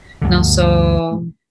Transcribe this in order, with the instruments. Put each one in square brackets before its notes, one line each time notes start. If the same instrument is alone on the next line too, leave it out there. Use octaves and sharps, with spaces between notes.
[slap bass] D2 G2 D3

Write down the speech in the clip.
Não só